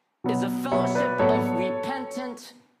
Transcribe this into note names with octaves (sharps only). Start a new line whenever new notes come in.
B2 F#3 B3
B2 F#3 B3 C#5 E5
B4 D5
A2 F#3 B3 A4 C#5